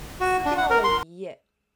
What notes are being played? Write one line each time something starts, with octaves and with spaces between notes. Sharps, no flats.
F#4
D4
F#5
A#4
C6